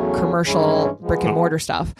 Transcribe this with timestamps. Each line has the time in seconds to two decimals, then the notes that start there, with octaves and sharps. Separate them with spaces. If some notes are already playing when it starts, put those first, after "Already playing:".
Already playing: E2 C#3 F#3 A3 C#4
0.43 G2 E3 G#3 C#4 E4
1.01 F3 G#3 B3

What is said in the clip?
commercial brick and Oh. mortar stuff.